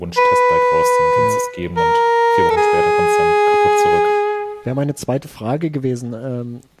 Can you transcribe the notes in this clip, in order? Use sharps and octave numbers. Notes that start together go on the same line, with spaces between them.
B4
A#4
A4
G#4